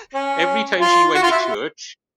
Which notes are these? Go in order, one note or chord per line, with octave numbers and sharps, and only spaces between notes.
C#4
F4
F#4
F4
E4